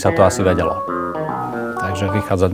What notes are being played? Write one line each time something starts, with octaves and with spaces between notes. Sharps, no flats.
E3
B2
G2
C#5
F2
D#3
B1
A#2
F#4
D3
D4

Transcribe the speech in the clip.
sa to asi vedelo. Takže vychádzať